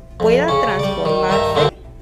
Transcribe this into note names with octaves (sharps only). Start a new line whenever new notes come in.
F2
C#3 C#4
G3 D5
D#3
G2 D#3 E5 A#5
D3 A#3 C4 D4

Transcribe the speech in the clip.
pueda transformarse,